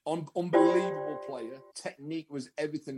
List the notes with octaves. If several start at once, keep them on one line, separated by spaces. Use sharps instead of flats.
F4 G4 C5 D5 G5 C6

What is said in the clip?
Un- unbelievable player. Technique was everything.